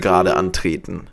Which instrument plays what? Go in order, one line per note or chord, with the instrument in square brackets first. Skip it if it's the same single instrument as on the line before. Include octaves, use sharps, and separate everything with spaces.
[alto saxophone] F#4